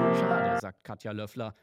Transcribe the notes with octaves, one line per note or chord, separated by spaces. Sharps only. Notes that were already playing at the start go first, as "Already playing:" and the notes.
Already playing: C3 F3 A#3 E5
F5